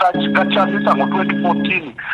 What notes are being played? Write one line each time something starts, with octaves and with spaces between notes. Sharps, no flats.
D#3 G#3 C#4 G#6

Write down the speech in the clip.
kachamisa ngo-twenty fourteen